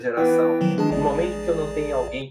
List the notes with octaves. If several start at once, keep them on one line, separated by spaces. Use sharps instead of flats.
E3 B3 G5
D#3 F3 F#3
G#3 D4 G#4 A5
A1 G#4 D5